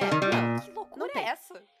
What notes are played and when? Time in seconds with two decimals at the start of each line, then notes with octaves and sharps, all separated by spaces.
0.01 G3
0.11 D#3
0.22 G3
0.32 A#2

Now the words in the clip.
É, não. Que loucura não é essa?